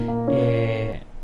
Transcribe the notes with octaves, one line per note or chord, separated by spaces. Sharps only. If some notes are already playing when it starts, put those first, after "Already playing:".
Already playing: A#2 D#4 A#4
A#3
C#4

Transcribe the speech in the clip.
que,